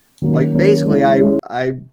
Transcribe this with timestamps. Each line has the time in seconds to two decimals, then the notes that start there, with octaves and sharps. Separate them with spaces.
0.22 D#3 F#3 A#3 C#4
0.54 D#3 F#3 A#3 C#4
0.86 G#3 C#4 E4
1.18 G#3 C#4 E4